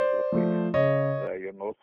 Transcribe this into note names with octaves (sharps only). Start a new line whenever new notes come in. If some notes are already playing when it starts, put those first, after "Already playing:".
Already playing: C5 D5
F3 A3
C#3 C#5 D#5